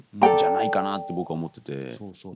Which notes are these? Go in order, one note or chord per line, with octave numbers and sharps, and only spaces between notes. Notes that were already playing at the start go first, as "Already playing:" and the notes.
A4 D5 G5 A#5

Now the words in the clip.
んじゃないかなって僕は思ってて、そうそう。